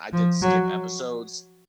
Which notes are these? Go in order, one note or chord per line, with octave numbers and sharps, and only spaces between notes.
F3
F#3